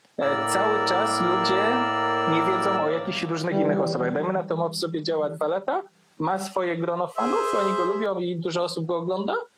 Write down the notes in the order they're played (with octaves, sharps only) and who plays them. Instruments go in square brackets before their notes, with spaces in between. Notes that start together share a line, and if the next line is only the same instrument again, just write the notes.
[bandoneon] A2 A#3 A#4 D5 E6
[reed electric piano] E3 G3
[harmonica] G#4 C5 E5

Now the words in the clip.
e, cały czas ludzie nie wiedzą o jakichś różnych innych osobach. Dajmy na to, Mob sobie działa dwa lata, ma swoje grono fanów, oni go lubią i dużo osób go ogląda,